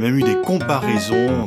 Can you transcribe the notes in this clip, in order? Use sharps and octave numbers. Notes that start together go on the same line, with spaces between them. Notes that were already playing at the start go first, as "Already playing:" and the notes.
F#4
F#5
A#2
G#3
D#5
F#4
F2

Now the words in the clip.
même eu des comparaisons en